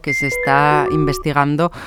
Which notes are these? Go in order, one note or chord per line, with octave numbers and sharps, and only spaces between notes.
C7
B4
A6
F#4
D6